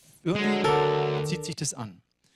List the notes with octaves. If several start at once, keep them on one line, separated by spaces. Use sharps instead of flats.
D3 F#3 G#3
D2 D4 A4 A#4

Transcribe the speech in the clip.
irgendwie zieht sich das an.